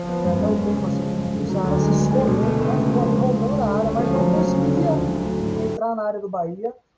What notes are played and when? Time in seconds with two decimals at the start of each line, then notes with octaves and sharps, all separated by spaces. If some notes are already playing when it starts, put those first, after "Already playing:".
Already playing: F3
0.08 B3
0.25 F#2
0.41 G#3
0.56 C#4
0.71 C#3
0.87 F3
1.03 G#3
1.18 F#2
1.34 D3
1.49 F#3
1.64 D2
1.81 G#3
1.96 B3
2.12 D3
2.27 B2
2.43 A3
2.59 C#2
2.74 C#3
2.89 F3
3.05 C#2
3.22 D3
3.37 G#3
3.52 D2
3.68 A3
3.83 C#4
3.99 F3
4.14 F#3
4.30 C#4
4.46 C#3
4.62 D3
4.77 F3
4.93 D2
5.08 F#3
5.23 A3
5.39 A2
5.56 A3